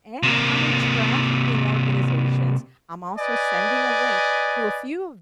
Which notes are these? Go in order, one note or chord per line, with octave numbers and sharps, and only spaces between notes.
C3 A#3
B4 D5 D#5 G#5